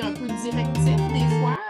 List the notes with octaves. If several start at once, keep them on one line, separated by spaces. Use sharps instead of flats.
D4
D#4
A#3 F4
D#2 D#4
C4
D#2 D4
F4
D#3 G4
A4
A#3 G4
A4